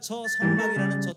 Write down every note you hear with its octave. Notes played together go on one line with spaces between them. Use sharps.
A6
G#2 E3 G3
A3 A4 A#4
C#3 G3